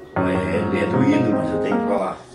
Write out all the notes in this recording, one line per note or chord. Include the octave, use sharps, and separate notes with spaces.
F#2
F#2
G#2
F3
G#2
D#4
C4
G#3
A#3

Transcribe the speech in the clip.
Olha, ele é doído, mas eu tenho que falar.